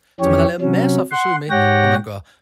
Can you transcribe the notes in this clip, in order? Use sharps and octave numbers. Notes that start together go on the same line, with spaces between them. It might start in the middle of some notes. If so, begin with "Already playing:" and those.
F2 E3 C#4 G4 C#5
C3 F#3 C#4
F#5 C6
G#2 G4 C#5 F#5 G5 A#6